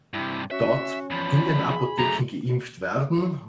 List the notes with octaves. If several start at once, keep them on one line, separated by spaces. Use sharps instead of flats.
G2 C3 E4
C#4 F#4 E5
E2 F3 B5
G#4
F#2 A3 A#5